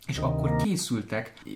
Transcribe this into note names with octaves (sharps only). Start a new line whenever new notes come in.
D2 C3 D#3
A#3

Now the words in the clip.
és akkor készültek